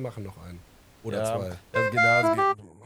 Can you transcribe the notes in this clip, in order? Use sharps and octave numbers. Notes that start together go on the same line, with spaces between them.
C5
F5
E4
G4